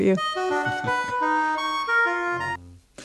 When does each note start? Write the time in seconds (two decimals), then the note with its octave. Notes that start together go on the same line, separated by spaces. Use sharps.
0.17 D#5
0.36 F#4
0.50 D4
0.65 F#5
0.87 B4
1.21 D#4
1.58 C#6
1.88 A#4
2.06 F4
2.40 A#5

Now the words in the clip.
you. Ähm,